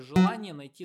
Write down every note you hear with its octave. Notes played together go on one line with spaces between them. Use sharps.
F#3